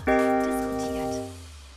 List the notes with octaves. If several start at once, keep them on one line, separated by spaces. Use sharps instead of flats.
C4 G4 A#4 D#5 G5